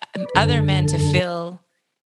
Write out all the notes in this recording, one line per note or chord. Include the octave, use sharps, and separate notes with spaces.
D5
B4
F#2 D3 A4
F#2 D3